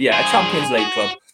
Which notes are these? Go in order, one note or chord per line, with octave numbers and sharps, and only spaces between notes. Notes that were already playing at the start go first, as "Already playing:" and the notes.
G2 G#4 C5
F#4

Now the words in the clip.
Yeah, a Champions League club.